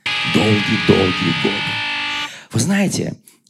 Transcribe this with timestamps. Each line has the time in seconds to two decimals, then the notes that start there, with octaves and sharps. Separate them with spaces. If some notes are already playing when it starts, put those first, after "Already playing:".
0.07 D4 G#4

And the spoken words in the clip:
долгие-долгие годы. Вы знаете,